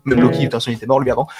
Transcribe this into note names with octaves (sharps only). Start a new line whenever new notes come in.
A#2 C#3 E3